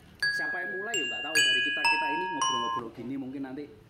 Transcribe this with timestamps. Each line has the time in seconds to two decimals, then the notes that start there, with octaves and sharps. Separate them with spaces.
0.22 G#6
0.94 F7
1.35 G#6 D#7 F#7
1.85 A#5
2.42 C6